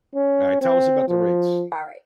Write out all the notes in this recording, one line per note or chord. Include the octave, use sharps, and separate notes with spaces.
C#4
C4
F3